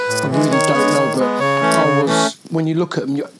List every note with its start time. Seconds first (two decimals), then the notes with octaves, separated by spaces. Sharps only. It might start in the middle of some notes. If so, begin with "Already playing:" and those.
Already playing: B4
0.08 A2
0.30 E3 G#3
0.51 D#3 C#5
0.74 G#3 B3
0.95 D#3
1.17 G#3 B3
1.39 C#3 C#5
1.61 E3 A3 C#4
1.83 C#3
2.05 E3 A3 C#4